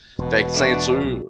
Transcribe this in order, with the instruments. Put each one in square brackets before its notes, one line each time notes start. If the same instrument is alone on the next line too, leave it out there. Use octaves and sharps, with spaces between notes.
[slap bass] E1 [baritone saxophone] B2
[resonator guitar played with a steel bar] A3 D4 F#4
[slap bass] B1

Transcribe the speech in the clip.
Fait que ceinture,